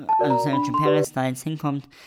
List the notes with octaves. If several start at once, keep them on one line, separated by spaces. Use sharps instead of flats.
A5
F#4 A#4 D5
A#5
D4 B5
C6
G4 B4 D5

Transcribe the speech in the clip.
also Sergio Perez da jetzt hinkommt,